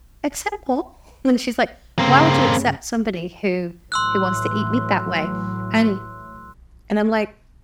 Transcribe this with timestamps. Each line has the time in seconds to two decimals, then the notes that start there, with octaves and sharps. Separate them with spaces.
1.99 G2 C#3 A#3 C4
3.92 A2 E3 F#3 C6 E6 F#6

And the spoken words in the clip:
accept what? And she's like, why would you accept somebody who who wants to eat meat that way? And and I'm like,